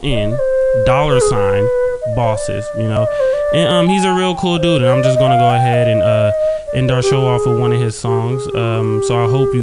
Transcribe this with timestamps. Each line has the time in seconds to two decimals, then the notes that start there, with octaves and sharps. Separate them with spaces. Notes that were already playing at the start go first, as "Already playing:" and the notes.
0.11 D5
0.15 D#5
0.30 D5
0.39 C5
1.09 B4
1.21 G#4
1.34 B4
2.01 D#5
2.12 D5
2.24 C5
2.36 D5
2.94 D#5
3.07 D5
3.20 C5
3.33 D5
3.87 G#5
4.20 G#5
4.34 G5
4.56 C5
4.81 C5
4.93 D5
5.04 D#5
5.15 D#5
5.27 F5
5.50 G5
5.73 D#5
6.67 D5
6.89 B4
7.02 G4
7.13 G#4
8.05 G4
8.22 G4
8.28 G#4
8.51 G4
8.62 F4
8.75 G4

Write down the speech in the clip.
N dollar sign bosses. You know, and um, he's a real cool dude. And I'm just gonna go ahead and uh end our show off with one of his songs. Um, so I hope you